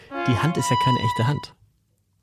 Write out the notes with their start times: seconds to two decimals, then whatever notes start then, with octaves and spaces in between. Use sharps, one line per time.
0.12 C#4 F4
0.60 B5